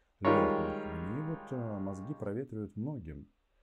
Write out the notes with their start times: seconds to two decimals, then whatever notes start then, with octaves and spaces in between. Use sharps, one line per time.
0.25 D#3 G3 G#3 F4 A#4 C#5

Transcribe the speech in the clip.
летных, они вот э, мозги проветривают многим.